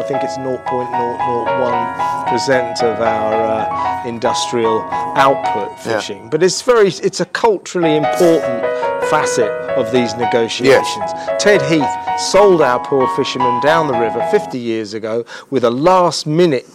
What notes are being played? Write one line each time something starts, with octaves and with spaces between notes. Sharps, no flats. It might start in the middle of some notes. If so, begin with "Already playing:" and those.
Already playing: C#5 E5
E5 G#5
G#5 B5
F#5 A#5
G#5 B5
A#4 C#5
B5
F#5 A#5
G#5 B5
F#5 A#5
E5 G#5
D#5 F#5
E5 G#5
E5 G#5
E5 G#5
C#6
B5
F#5 A#5
G#5 B5
A#5 C#6
G#5 B5
E5 G#5
F#5 A#5
E5 G#5
D#5 F#5
C#5 E5
C#5 E5
B4 D#5
A#4 C#5
B4
B4
B4 D#5
C#5 E5
E5 G#5
F#5 A#5
G#5 B5
E5 G#5
C#5 E5
C#5
B4 D#5
F#5 A#5
F#5 A#5
A#5 C#6
G#5 B5
A#5 C#6
G#5 B5
F#5 A#5
E5 G#5
E5 G#5